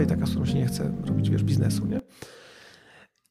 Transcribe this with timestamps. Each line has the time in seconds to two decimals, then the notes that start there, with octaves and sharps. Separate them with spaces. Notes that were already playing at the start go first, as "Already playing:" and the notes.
Already playing: F2 C#3 F3 G#3 B3
0.47 C#3 F#3 A#3
1.06 G#2 D#3 G3 C4
1.65 F3 G#3 C#4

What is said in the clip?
i taka, z którą się nie chce robić, wiesz, biznesu, nie?